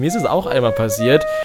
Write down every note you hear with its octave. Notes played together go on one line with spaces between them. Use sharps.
F5
B4
C#5
C#5
D#5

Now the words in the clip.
mir ist es auch einmal passiert,